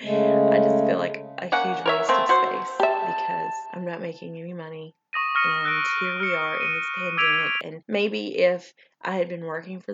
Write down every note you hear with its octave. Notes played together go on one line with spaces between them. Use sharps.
C#3 G#3 A3
A#3 C#4 F#5
A#4 C#5 E5
A3 A#3 C4
F#4 C5
G4 E5 A5
C#6 D#6 A#6 D#7
C#6 D#6 F6 A#6 C#7 D#7
E6 F#6 A#6 D7
F6 C#7
D#7
D6 E6 G#6 B6 D7 F7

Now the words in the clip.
I just feel like a huge waste of space because I'm not making any money. And here we are in this pandemic and maybe if i had been working for